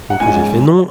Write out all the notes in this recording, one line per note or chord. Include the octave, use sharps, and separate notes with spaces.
F#5
A#1 G#2 G#3 C#4 G#5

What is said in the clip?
contenu j'ai fait non.